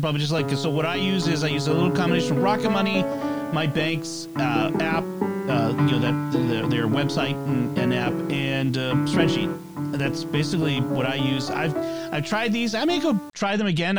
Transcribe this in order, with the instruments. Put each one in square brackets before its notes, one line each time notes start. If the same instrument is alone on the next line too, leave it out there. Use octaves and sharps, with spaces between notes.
[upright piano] C#3
C#3
D3
C#3
C#3
D3
B3
B3
A3
C#4
C#4
D4
E3
D3
E3
G3
F#3
G3
D3
D3
D3
E3
D3
C#3
C#3
D3
F#3
E3
D3
F#3
E3
D3
E3
D3
C#3
D3
C#4
C#4
D4
F#4
E4
D4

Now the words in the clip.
probably just like so what I use is I use a little combination of Rocket Money, my bank's uh, app, uh, you know that their, their website and, and app, and uh, spreadsheet. And that's basically what I use. I've I've tried these. I may go try them again.